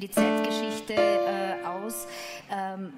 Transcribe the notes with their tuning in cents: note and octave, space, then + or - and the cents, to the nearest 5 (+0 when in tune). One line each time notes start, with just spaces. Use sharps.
A3 +0 D4 +0
F4 +0 D5 +0